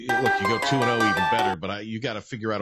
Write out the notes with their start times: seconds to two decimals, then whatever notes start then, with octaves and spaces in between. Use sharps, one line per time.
0.09 G4
0.26 G4
0.45 C6
0.62 C#3
0.82 G4
1.00 G4
1.17 A5
1.39 F#4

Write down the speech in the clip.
look, you go 2 and 0 even better, but I, you got to figure out